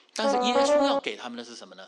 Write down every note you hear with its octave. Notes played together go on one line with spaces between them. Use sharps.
C#4
B3
C#4
D4
C#4